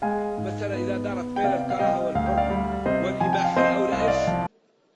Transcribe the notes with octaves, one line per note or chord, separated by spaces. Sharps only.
G#3 F5 G#5
G#2
B3
B3
G5
C3 D5 F5
F5
G3 D#5 G5
D2 F5
G5
D5 F5
G3
C3 C5 D#5
F3 G#5
G5
F5
C4 C5 D#5
C2 F5
D#5
D5 F5
F3